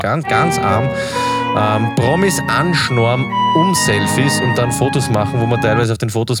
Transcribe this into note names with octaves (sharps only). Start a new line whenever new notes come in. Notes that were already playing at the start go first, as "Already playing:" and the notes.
E2 B2 G3 A#3 G4
C#5
A#2 A#3 C#4 B4
G#5
E2 C#3 G3 C#4 A#5
A#5
A#2 G3 A#3 C#6
B5
G#2 D#3 G#3 B3 D#4 A#5
A#5
E2 C#3 G3 C#4 G#5
G#5
E2 C#3